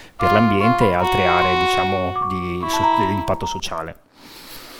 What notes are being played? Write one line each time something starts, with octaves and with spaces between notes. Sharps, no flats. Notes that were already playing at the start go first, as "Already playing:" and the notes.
F4 D6
F4 C#6
B5
F#4 A#5
C6
C#6
D6
C#6
E4 C#6
A5
A#5
B5
A#5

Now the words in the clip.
per l'ambiente e altre aree diciamo, di, di impatto sociale.